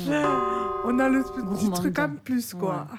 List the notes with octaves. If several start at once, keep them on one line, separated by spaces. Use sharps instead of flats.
F#4 G4 D5 F#5 C6 D#6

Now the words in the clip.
euh, On a le petit truc en plus, quoi.